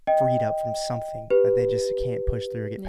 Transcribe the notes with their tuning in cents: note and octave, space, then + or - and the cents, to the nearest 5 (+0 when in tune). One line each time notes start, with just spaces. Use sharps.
D#5 +0 G5 +0
G4 +5 B4 +0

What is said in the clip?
freed up from something that they just can't push through or get Yeah.